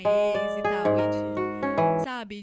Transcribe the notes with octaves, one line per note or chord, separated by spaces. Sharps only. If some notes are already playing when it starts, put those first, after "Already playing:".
G#3
D5
G#4
G#2
A#4
F#4
C#4
E3